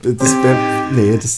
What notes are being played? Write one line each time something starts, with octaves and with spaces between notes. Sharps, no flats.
C4 G4
D#4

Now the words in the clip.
das wäre, nee, das,